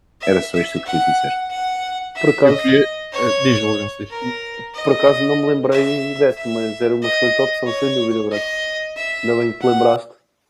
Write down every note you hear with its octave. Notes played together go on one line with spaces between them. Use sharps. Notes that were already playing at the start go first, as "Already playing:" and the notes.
E5
E5
F#5
F#5
E5
D#5
C#5
A#4
D#5
E5
E5
D#5
C#5
D#5
E5
F#5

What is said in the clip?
Era só isto que eu queria dizer. Por acaso queria... Eh, diz Lourenço diz. Por acaso não me lembrei dessa mas era uma excelente opção sem dúvida Branco. Ainda bem que te lembraste